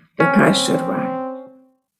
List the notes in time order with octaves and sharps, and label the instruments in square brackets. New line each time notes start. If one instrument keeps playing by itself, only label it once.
[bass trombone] C4 [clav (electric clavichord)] C#4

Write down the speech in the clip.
that I survived.